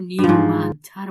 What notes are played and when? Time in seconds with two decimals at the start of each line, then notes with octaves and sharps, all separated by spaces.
0.19 G2
0.24 F3
0.29 G#2